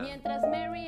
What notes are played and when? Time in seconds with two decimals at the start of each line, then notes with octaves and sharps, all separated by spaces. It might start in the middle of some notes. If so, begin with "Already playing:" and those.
0.25 A3 F5
0.43 D#5
0.51 A2 F5